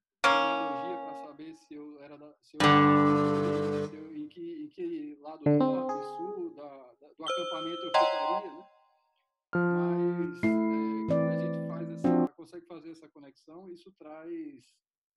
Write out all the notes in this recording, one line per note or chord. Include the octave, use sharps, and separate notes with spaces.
A#3 C#4
G2 D3
D3
C4
G#4
C5 E6 G7
C#5 D#5 F#5 G5 A#5 C6
F3 F6
A3 E4 C7
E3 C4 D5
F3 C4 D4 F#4